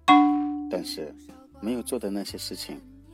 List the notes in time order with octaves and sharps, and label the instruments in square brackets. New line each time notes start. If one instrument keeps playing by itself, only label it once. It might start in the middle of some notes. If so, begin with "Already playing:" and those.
[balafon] D4 F#5 C#6